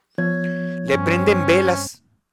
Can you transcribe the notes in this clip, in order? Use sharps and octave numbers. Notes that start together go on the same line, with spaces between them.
F3 B3 C#5 G#6
G2 C4 C#4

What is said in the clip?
le prenden velas